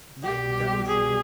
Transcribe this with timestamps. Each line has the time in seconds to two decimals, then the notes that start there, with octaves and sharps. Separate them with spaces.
0.23 C2 B2 G3 G4
0.87 G#4